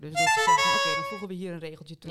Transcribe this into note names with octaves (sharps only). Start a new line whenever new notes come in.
F5
A5
A4
B5
C#5